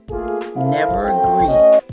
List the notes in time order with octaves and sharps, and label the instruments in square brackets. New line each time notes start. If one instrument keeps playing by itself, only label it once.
[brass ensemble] A3 A#3 F4 G#4
E4 A4 A#4 C5 E5 F5
F#2 C4 F#4 A4 C5 G5
A3 C#4 F#4 D#5